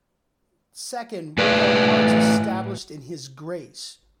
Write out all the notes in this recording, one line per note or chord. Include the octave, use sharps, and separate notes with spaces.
A2 B4 D5